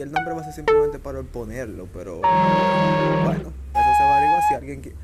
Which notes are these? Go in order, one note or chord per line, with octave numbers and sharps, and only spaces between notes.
F#5
A4
D#3 F3 G3 C#5 A#5
G#5